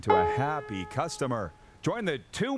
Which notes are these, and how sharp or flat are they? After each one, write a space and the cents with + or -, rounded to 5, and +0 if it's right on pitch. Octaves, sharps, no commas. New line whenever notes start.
G#4 +30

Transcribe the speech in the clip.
to a happy customer. Join the 2